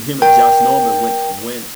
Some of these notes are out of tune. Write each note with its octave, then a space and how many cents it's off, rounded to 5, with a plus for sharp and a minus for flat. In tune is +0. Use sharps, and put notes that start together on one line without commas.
A#4 +25 G5 +0